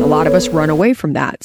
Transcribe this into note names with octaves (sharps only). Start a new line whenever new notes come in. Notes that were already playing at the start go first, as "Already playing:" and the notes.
Already playing: B3 A4
C#5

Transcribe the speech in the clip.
A lot of us run away from that.